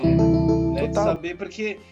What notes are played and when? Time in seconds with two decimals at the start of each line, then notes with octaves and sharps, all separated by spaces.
0.03 D2 C3 E3 G3 E4
0.19 E4 A4
0.34 E4
0.48 E4 A4